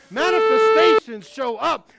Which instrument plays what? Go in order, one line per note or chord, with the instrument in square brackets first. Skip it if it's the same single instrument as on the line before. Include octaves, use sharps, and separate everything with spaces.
[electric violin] A4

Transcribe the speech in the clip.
Manifestations show up.